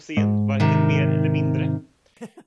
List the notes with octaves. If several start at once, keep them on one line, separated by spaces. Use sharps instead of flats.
G#2
C3 D#3